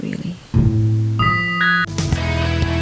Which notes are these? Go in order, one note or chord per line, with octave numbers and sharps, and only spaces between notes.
A2 C4
F3 D#6 B6
F#6 G#6 A#6